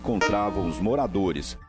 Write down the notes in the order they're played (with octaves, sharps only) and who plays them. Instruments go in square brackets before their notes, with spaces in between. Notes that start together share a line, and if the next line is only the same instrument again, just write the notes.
[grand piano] D#4 [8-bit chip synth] A#4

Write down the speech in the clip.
encontravam os moradores